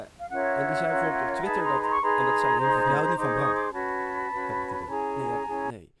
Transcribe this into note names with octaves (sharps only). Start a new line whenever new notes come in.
F5
C#4 F4 A#4 C#5 E5 F#5
C#4 F4 A#4 C#5
D#4 G#4 B4 A5 B5
A#5 C6
A#5 C6
C#6
D#4 G#4 B4 A#5 C6
D#4 G#4 C5
D#4 G#4 C5 C6 D6
C#6 D#6
C6 D6
C#4 F#4 B4 A5 B5
C#4 F#4 B4
C#4 E4 G#4 G#5 A#5
C#4 E4 G#4